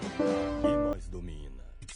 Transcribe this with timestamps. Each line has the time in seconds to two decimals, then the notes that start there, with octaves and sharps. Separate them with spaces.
0.19 D4 B4
0.64 D4